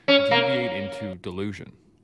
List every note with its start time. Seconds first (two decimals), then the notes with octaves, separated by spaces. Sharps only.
0.08 C#4
0.31 A#3